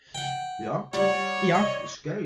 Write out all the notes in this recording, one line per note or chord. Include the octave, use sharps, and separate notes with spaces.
F#5 G5
G3 C#5 F#5
D#5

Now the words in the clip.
Ja, Ja, ist geil.